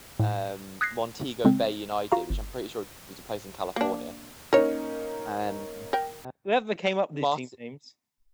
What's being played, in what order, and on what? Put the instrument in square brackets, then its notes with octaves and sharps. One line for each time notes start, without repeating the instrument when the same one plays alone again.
[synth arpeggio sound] A2
D#6 F#6 G#6 A#6 C7
C#3 G#3 C4
F4 F#4 F5 A#5
G1
[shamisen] A#3 D4
[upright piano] A#3 C#4 D#4 [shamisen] A#4 C#5
[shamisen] A#4 G5